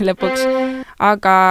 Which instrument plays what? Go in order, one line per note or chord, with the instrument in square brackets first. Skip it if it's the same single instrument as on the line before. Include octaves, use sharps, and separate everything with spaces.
[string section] C4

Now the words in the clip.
lõpuks. aga